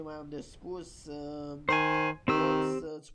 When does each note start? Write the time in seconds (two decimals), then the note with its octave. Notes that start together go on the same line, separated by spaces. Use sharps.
1.69 D#3 C5 G#5
2.28 D#3 C4 G4 E6